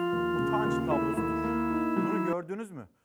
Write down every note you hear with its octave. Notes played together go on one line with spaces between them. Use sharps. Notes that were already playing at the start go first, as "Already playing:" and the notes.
Already playing: F3 F4
D#2
C#3
D#2
A3 E4
D#2 E4
A#3
D#4
F#3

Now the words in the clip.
utanç tablosudur. Bunu gördünüz mü?